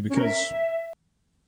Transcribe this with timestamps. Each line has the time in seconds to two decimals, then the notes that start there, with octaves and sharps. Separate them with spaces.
0.08 C#4
0.15 A#4
0.22 E5